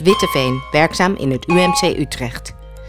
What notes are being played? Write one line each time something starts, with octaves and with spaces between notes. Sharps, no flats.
C6 C#6
G#5 C#6 D#7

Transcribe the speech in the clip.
Witteveen, werkzaam in het UMC Utrecht.